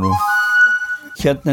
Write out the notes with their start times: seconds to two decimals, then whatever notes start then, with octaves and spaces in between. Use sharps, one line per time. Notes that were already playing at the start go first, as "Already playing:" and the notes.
0.02 C6
0.11 G#5
0.19 D#6
0.28 F#6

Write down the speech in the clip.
nú. Hérna